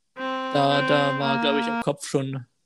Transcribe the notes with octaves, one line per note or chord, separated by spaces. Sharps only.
C4
C4
A#3